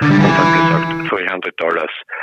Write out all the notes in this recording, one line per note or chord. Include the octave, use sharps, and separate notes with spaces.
D3
G3
E3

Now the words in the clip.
und hat gesagt, 300 Dollars.